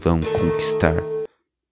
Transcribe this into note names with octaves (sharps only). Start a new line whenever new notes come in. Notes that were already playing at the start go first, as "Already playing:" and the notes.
D#3 A3 A4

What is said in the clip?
vamos conquistar